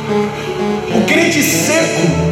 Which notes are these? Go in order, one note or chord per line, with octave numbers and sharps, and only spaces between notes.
G#3
G#3
F3
F#3
G3
E3
F3
E3
E3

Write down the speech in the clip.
O crente seco